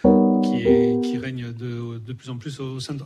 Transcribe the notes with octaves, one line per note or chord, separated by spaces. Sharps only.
G3 B3 D#4 A#4 C#5
B3 G4 A#4